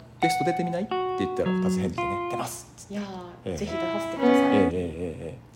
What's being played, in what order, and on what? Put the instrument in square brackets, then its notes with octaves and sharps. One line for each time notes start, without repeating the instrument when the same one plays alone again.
[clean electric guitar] F#5
F#4
F#3
F4
[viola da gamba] E4
B3 C#4 B4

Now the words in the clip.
ゲスト出てみない？って言ったら二つ返事でね出ます。いやー、ええぜひ出させてください、ええええええ